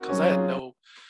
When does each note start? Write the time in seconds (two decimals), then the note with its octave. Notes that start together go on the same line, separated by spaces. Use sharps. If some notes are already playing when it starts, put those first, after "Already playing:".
Already playing: C4 D#4 F#4 A#4
0.09 F#3 C#4
0.29 F4 G#4